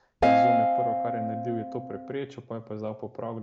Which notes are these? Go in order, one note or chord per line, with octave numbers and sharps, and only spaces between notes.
C4 D#5 F5 G#5